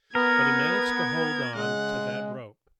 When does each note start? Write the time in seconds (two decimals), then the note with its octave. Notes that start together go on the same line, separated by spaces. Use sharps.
0.15 B3 A#4 G#6
1.56 C#3 G#3 F#5